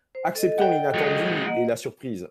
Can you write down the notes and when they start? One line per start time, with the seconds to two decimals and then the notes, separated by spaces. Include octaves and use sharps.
0.15 C5
0.35 A4 D#5
0.58 F#5 G5
0.94 F#3 G#3
1.46 A#3 D#5 F#5